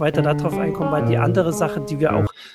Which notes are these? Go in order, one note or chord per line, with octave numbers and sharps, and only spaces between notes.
D3
G3
C#4
A#2
G#3
G#2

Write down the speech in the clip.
weiter darauf einkommen, war die andere Sache, die wir auch